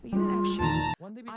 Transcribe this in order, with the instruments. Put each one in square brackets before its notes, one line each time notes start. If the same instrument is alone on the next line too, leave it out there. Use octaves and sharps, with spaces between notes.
[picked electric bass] G3 G#3 [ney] F4
[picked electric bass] E2 A#2 D#3 [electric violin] A5 A#5